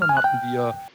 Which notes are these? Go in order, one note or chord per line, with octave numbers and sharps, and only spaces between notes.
F6
G#5
F#6
G5